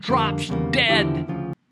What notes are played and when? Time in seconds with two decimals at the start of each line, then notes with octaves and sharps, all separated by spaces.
0.08 F2 D3 G3 A#3
0.49 E2 C#3 G3 A#3
0.89 E2 D3 F3 E4 G4
1.28 D2 C#3 F3 F4